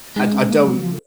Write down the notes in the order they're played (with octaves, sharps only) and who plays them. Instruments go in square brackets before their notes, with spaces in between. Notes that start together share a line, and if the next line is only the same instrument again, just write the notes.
[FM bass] G#3 [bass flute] D#4
[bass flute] C#4
A#3
F#3
[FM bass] C#3 [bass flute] F3